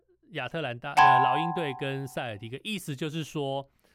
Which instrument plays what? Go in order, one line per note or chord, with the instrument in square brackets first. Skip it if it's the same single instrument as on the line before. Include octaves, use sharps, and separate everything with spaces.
[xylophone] F#5 G5 A5 B5 C6 G#6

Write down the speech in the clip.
亚特兰大，呃，老鹰队跟塞尔提克，意思就是说，